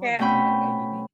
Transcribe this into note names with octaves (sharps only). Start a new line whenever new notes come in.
B2 A3 C4 C#4 G5 B5